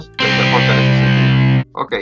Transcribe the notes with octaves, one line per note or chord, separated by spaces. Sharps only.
C2 C4